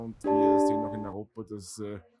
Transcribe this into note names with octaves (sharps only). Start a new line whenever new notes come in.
D4 G4 D5 A5